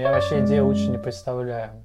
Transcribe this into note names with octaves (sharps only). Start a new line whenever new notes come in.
C#5
F#2 D5
G#3
F#2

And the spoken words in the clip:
я вообще идею лучше не представляю.